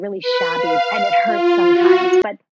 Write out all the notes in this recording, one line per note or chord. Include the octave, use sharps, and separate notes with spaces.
B4
F5
F4
F#4